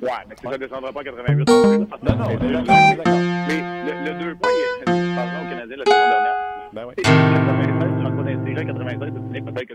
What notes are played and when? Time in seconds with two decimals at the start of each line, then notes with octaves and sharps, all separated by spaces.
1.28 D3
1.47 B3 A#4 G5 C#6
1.64 G#3
2.08 G#2 B2
2.39 E1 G2 B3
2.69 D#3 G3 A3 G5
3.05 F3
4.44 B4
4.87 F3
5.86 G#4 F#5
7.04 A2 C3 D#3